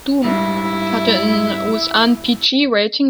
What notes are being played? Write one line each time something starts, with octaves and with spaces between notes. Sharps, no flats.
G#2 G3 E4 E5